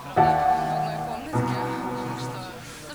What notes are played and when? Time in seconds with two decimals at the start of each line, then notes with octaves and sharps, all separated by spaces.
0.16 D#2 E4 G4 D5 F#5 A5
1.33 C2 B2